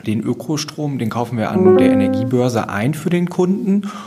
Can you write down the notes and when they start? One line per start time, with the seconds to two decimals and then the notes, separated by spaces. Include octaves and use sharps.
1.55 F#3
1.65 F#4
1.76 C4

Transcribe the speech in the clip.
Den Ökostrom, den kaufen wir an der Energiebörse ein für den Kunden